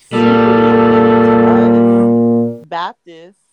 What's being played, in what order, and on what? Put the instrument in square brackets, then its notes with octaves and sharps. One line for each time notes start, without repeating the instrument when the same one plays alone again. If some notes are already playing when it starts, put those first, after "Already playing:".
[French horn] A#2 [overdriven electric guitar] G3 [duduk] A4